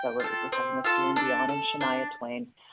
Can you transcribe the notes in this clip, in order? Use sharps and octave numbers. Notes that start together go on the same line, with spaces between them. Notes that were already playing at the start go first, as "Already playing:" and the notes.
Already playing: G5
F4 A4
C4
F4 A4
D4 A4
A4
D4